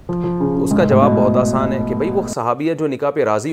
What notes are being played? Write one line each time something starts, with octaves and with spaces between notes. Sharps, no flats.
F3
F3
C#3
C#3
G#2
G#2
A2
B2